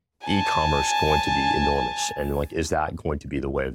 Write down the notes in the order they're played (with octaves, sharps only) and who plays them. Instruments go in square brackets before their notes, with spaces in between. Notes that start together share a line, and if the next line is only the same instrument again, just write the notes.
[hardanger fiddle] G#5 A5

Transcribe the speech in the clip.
e-commerce going to be enormous and like is that going to be the way of